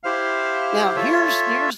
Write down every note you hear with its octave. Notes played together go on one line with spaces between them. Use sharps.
E4 G4 C5 F5
F4 A4 C#5 E5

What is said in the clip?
Now, here's, here's